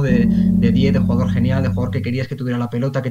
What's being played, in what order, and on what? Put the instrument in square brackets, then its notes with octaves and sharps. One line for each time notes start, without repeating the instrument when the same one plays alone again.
[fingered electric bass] G1 G2 F#3 A3